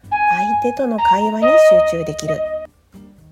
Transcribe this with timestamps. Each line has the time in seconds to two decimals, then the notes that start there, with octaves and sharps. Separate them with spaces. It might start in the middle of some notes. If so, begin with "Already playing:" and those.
0.11 G#5
0.98 A#5
1.41 D#5
2.27 D#5